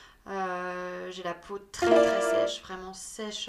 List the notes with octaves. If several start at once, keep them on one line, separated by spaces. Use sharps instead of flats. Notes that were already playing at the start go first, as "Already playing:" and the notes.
A#3 E4 F4 D5